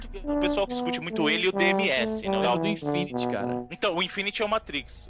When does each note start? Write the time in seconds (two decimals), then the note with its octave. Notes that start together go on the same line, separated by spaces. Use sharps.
0.25 D4
0.68 B3
1.10 A3
1.54 G3
1.97 A3
2.25 G3
2.53 E3
2.82 D3
3.11 B2
3.40 B2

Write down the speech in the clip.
do que- o pessoal que discute muito ele e o DMS, né? Lembro do Infinity, cara. Então, o Infinity é o Matrix.